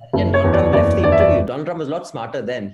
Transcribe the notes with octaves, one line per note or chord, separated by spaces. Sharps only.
F#1
C#5
E2
D5
F#1 D5
E2 D5
E5
D5